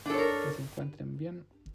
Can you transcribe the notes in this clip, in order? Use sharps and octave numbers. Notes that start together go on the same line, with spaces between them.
D4 A4 A#4 C#5